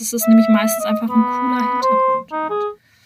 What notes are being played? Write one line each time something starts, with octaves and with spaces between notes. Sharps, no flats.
E5
D#5
B3
C5
D#4
G#4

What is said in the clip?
Das ist nämlich meistens einfach ein cooler Hintergrund. Und